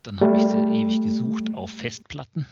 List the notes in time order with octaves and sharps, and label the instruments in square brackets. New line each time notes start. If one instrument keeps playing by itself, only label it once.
[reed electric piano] G3 A3